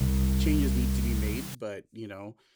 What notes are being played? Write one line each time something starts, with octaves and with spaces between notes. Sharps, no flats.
C2